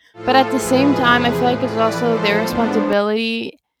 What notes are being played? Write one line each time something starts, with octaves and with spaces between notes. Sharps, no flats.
A2 F3 F4 A4
G#2 E3 G#4 B4
E2 C3 F3
A2 F3
A2 E3 B4 D5
A2 F3 A4 C5
G#2 F3 B3 D4